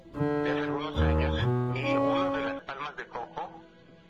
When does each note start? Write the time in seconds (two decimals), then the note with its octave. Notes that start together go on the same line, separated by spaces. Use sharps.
0.15 D3
0.94 D#2
1.41 B2
1.84 C#4